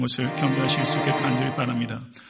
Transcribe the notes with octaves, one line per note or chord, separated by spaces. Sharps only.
D3 D#3 F4 G4